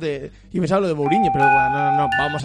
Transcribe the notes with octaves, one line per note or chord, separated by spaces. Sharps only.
G5
G#5 F#6 D#7
G5
F#6 A6 F7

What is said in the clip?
de... Y me sale lo de Mourinho, pero digo, ah, no, no, no, vamos